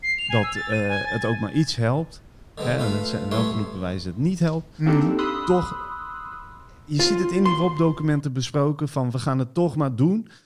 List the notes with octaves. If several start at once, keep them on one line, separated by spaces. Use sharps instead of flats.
C7
F7
G#5
E6
A6
D#7
G#5
A6
G#5
D3 G#3 B3 C4
A3 F4 B4 F5
C2 A2 A3 B3 C#5 C6
A#3 C4 D4 D#4 G4 A4
B5 C6 D#6 E6 F#6
F4
C6